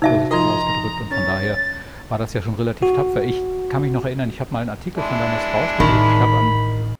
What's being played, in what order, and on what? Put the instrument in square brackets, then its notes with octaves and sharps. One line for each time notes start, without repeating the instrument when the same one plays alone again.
[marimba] C3 F#4 [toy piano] D#4 E5 A5
[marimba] F3 F4 A#4 [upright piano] D#5 C6 [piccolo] A#5
[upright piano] C#4 [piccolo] A6
[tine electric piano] F#4
[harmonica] G#3 D4 E4
[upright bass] A1 [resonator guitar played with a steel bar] D#3 [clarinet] B5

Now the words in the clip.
vorsichtig ausgedrückt. Und von daher war das ja schon relativ tapfer. Ich kann mich noch erinnern, ich habe mal einen Artikel von damals rausgesucht. Ich habe am